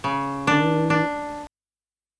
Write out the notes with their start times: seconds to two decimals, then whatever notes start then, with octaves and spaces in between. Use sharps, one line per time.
0.04 C#3
0.47 D4
0.90 D4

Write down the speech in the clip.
Eh,